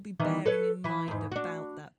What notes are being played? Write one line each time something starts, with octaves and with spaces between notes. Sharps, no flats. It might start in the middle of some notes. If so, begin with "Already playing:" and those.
D#3 E3 B3
A4 B4 C#5
E3 E4
E2 G#2
D4 F#4